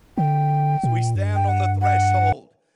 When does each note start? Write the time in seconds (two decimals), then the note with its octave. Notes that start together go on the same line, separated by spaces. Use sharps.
0.17 D3 G5
0.83 A#2
1.15 G2
1.35 G5
1.48 F#5
1.81 F#5